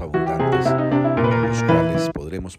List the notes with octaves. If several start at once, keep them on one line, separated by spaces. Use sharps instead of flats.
E3 F#4
G4
C3 G#4
F#4
C3 E4
D#4
C3 D4
E4
A#2 A#4
B4
A#4
A#2
A#4
E3 B4
E3